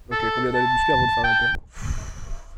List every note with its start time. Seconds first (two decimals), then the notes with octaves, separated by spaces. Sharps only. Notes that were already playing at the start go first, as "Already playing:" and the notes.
0.12 A4
0.54 A5
1.24 G5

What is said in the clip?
Ok, combien d'années de muscu avant de faire l'haltéro